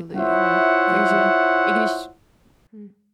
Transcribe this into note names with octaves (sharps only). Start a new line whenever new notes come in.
E4 F4 C5 C#5 E5 F#5